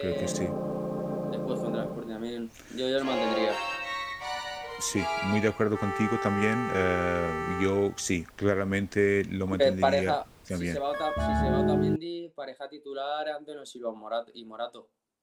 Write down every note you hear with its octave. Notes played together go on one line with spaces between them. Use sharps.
D3 F3 G3 G#3 C4
D#4 F4 G4 G#4 C5 C#5
C#5 F5 A#5 E6 G6
C#6 A#6 B6
D5 F#5 A#5 B5 F#6
A#4 C6
E4 G#4 D6 F6 B6 D7
G4 A4
D5 C#6 G#6
D2 A2 E5 G#5 F#6 A6
A2 D#3 G#3 F#4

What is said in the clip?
Creo que sí. Después contra el Sporting también. Yo, yo lo mantendría. Sí, muy de acuerdo contigo también. Eh, yo sí, claramente lo mantendría. Pareja, Si, se va, si se va Otamendi, pareja titular, Antonio Silva Morato, y Morato.